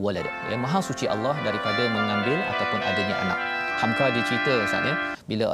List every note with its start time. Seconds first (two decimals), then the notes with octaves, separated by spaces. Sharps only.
0.18 A3 C4 F4 A4
0.62 G4
1.05 G4
1.35 B4 D5
1.64 D5 F5
1.92 B3 F4 D5 F5
2.21 C5 E5
2.51 B4 D5
2.80 C5 E5
3.08 D5 F5
3.37 E5 G5
3.67 G3 D4 F4